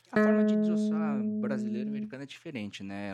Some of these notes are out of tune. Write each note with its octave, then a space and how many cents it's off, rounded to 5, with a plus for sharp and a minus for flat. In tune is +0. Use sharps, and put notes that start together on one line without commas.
G#3 +40